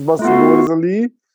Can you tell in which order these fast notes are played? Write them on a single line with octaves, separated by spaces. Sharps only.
A3 F4 B3 F#4